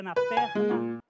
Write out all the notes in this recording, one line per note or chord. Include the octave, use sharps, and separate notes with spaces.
B4
G#5
G#3
A#2